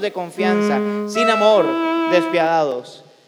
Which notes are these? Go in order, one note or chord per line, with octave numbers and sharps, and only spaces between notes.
G#3
E5
E4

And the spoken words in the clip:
de confianza, sin amor, despiadados.